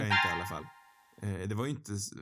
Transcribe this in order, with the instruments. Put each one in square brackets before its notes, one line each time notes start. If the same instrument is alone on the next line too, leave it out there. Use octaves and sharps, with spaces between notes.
[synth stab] G5 G#5 A#5 C6 F6 A6